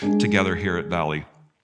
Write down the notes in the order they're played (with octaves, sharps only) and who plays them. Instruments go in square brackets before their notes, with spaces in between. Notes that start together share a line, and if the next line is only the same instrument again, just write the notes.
[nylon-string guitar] G#3 D4